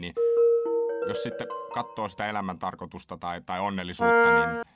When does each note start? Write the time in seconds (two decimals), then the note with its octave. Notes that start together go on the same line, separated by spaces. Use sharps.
0.17 A#4
0.37 A#4
0.65 E4
0.89 C#5
1.02 B4
1.15 D5
1.32 C#5
1.50 C6
1.71 A#5
4.01 A#3